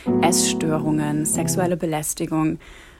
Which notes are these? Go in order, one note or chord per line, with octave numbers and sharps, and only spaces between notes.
A2 F#3 B3
E2 C3 E3